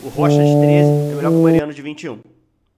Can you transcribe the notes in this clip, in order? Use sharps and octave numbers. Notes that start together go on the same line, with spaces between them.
D3
E3